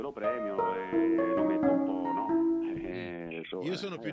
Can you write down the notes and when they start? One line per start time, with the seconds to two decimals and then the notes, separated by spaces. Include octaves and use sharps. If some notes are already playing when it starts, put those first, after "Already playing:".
0.24 D#5
0.58 A#4
0.93 E4
1.18 C#5
1.37 D#4
1.63 C#4
2.05 A#5
2.29 E4